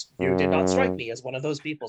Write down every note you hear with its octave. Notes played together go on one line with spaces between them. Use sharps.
F#2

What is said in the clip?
you did not strike me as one of those people.